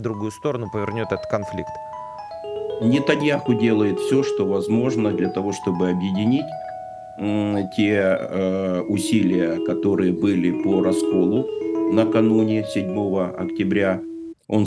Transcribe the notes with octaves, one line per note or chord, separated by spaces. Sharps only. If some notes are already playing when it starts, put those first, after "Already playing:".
C#6
B5
A5
B5
G#5
E5
D#5
A5
A5
B5
G#5
E5
G#4
A4
B4
C#5
B5
B5
A5
F#5
G#4
F#4
F#4
F#4
G#4
A4
G#4
F#4
E4
F#4
A4
F#5
G#5
A5
B5
G#5
E5
F#5
D#5
E5
F#5
F#5
E5
F#5
E5
D#5
B4
C#5
E4
D#4
E4
D#4
E4
F#4
G#4
D#4
D#4
F#4
E4
G#4
E4
G#4
F#4
A4
G#4
E4
E4
D#4
G#4
A4
C#5
D#5
C#5
F#4
F#4
E4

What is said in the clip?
другую сторону повернет этот конфликт? Нетаньяху делает все, что возможно для того, чтобы объединить те э, усилия, которые были по расколу накануне 7 октября. Он